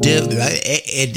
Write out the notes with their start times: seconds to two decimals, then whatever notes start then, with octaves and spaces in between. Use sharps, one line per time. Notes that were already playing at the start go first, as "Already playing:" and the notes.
Already playing: A#2 G#3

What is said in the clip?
div, ed-